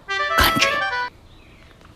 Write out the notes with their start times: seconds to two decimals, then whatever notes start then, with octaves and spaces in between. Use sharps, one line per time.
0.09 G4
0.19 D5
0.30 E5
0.62 C#5
0.70 D5
0.81 G5
0.91 B4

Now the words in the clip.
country,